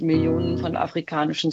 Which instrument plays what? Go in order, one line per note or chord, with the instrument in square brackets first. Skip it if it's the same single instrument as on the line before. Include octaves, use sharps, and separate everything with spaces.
[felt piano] F#2 B2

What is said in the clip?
Millionen von afrikanischen